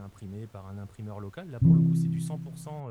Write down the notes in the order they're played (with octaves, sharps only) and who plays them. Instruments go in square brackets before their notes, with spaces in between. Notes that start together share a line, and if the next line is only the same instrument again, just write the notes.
[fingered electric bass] C3 E3